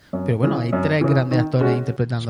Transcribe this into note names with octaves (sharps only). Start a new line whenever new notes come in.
F#2
C#3 E3
F#2
C#3 E3
D#3
G#3 C#4 F#4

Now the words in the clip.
pero bueno, hay tres grandes actores interpretando.